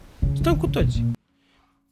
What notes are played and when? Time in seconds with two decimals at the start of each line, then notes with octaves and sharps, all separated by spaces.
0.22 C#3
0.41 E3
0.51 D#3
0.66 C#3
0.80 B2
0.95 A#2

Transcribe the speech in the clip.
Stăm cu toți.